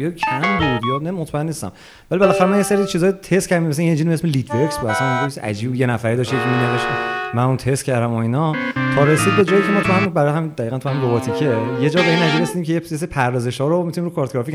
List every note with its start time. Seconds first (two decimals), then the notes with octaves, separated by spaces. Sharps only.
0.23 D#4 A5
0.43 G#4 B4 F5 C#6
0.60 A4 A#4 D#5 G#5
0.83 C#6
2.22 G4 D5 E6 E7
4.50 D4 D5
4.88 B4 E5 F#5 G5
6.27 A#2 F#4 G#4
8.53 B3 C#4 C5
8.76 C3 C4 D4
9.05 E4 G#4 C5
9.18 A2 E3 D4 D#4 F5 D#6
9.48 F3 D#4 E4 A4 C#5
9.85 A2 E3 G#3 E5 C#6 D6
10.88 C3
11.28 A#4
11.98 A#3 G4 A4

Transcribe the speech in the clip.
یا کم بود یا نه مطمئن نیستم. ولی بالاخره من یه سری چیزای تست کردم مثلا یه انجین اسم لیت ورکس بود. اصلا موقع عجیب یه نفری داشت یکی مینوشت من اون تست کردم و اینا. تا رسید به جایی که ما تو هم برای هم دقیقاً تو هم رباتیکه یه جا به این نتیجه رسیدیم که یه چیز پردازش ها رو می‌تونیم رو کارت گرافیک